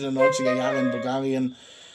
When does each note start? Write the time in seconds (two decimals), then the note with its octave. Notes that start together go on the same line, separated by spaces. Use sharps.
0.19 C5
0.45 D#5
0.62 D#5
0.73 C#5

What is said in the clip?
der 90er Jahre in Bulgarien.